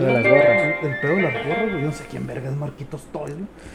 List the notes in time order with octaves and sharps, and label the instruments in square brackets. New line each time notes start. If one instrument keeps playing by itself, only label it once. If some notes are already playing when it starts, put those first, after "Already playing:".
[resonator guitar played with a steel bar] A#3 [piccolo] D7
[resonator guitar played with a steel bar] G3 [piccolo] C7
[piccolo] A#6
[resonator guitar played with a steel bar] F3 [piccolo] C7
[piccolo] A6
A#6
C7
[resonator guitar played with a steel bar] A3 [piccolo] D7
[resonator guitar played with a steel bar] A#3
[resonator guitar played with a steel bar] A#3 [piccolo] C7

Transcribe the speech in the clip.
Lo de las gorras. El, el pedo de las gorras, güey. Yo no sé quién verga es Marquitos Toy, güey.